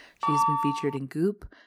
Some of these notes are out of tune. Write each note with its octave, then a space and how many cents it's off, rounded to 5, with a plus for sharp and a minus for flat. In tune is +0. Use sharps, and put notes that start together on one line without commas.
A5 +40 D6 -45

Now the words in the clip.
She has been featured in Goop,